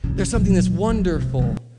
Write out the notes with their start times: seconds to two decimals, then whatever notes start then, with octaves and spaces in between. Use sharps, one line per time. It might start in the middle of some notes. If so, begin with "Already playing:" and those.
0.04 C#3
0.35 A#2 F#3
0.90 G#3
1.15 C3
1.39 D#3 G#3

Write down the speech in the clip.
There's something that's wonderful